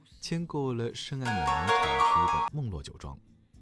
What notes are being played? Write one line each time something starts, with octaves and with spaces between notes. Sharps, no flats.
A#4 F#5 G#5
A4 C#5 A#5
A#4 C#5 F5 F#5
D#4 E5 A#5
A#5 C#6 D6
G#5